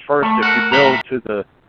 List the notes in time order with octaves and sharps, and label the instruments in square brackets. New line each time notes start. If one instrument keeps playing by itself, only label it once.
[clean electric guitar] A3
A#4 F#5
B1 A2 G#3 E5 A#5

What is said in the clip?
First, if you build to the